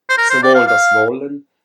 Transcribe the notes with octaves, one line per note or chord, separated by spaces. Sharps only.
C5
A#4
C5
D5
F5
F5